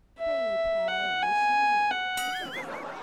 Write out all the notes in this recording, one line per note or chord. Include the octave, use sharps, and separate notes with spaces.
E5
F#5
G#5
F#5